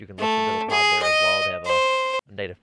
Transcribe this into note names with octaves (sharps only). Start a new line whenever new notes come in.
A3
G#4
D#5
C5